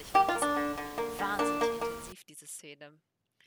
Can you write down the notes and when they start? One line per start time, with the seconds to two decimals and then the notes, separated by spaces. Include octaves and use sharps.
0.14 A#3 G4
0.29 F4
0.35 A#3
0.42 D4
0.56 D3
0.78 D3
0.98 A#3
1.19 D3
1.39 A#3 D4
1.61 A#3
1.81 A#3